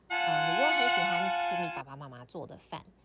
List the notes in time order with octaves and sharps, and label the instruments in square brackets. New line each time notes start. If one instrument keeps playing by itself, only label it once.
[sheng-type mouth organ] F4 G#5 A5 [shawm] F#5